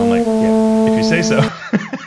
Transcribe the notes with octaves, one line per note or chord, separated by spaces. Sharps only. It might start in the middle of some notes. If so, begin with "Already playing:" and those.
Already playing: A#3
A3
A3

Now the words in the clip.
I'm like, yeah if you say so.